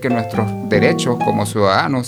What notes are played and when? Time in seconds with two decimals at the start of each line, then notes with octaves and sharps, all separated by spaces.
0.10 A4 C5 F5
0.34 G3 D#5 G5
0.74 E3 A#3 F#4
1.20 D#5 G#5